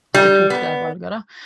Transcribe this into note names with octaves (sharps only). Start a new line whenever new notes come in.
G3
B3